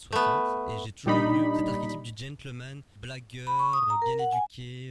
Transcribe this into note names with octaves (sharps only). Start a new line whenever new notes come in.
A3 B3
A#2 G3 D4 D#4 D5 B5
B5
C#6
D#6
A#5
A#4
F#5
G#5